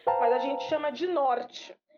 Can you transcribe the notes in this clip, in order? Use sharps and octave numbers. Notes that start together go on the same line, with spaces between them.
B4 C5 F5 G5 A5 A#5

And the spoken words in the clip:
mas a gente chama de norte.